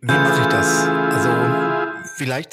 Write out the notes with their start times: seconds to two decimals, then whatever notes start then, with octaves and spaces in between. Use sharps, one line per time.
0.09 C#3 E3 A3 E4 F4 G#4 G6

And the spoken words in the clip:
wie mache ich das? Also vielleicht